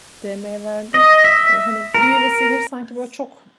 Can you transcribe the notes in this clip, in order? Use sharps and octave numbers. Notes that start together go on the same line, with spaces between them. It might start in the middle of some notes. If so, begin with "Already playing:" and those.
D#5
E5
A#4